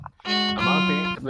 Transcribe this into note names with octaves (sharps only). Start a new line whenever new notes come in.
G#3 F#4
F#3 F4